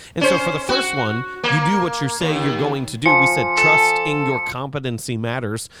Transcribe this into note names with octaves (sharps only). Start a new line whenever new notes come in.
C#4 C5
F#4
A#3
D#2
F3 G#5 C#7
A4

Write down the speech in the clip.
And so for the first one, you do what you say you're going to do. We said trust in your competency matters.